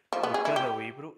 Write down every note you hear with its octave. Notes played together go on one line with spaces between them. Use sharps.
F3
B3
G#4
E4
G4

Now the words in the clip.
de cada livro